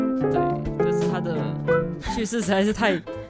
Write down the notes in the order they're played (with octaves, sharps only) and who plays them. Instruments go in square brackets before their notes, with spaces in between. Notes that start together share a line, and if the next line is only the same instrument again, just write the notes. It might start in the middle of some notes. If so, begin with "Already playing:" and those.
Already playing: [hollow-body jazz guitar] C4
[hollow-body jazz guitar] D3 [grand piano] G#4
[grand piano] F4
[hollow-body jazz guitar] D2
[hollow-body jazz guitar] F3 [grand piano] G#4
[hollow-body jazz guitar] D2
D3
[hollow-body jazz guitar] F3 [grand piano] B4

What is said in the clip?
对。就是他的叙事实在是太